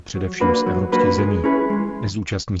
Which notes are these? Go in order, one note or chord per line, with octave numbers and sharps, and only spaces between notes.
F#3
A#3 D4 F#4 B4
F#3
A#3 D4 F#4 B4
G#3
C#4 E4 G#4 B4
G#3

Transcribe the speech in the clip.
především z evropských zemí. Nezúčastní